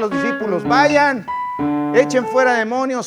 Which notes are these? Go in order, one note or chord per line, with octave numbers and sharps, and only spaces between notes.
C#4
G#3
D3
E7
B5
D3
A4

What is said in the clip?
los discípulos, vayan, echen fuera demonios,